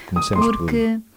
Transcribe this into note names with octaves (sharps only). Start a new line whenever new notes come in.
D#6
C6
D6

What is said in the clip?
Comecemos Porque